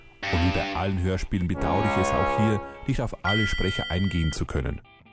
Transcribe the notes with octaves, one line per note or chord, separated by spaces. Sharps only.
G2
C#2 C#4
F6 B6 G7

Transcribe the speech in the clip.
Und wie bei allen Hörspielen bedauere ich es auch hier, nicht auf alle Sprecher eingehen zu können.